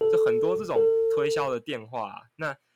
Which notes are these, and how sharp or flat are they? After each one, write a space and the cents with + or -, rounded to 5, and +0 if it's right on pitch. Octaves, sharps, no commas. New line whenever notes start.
A4 +0
A4 +45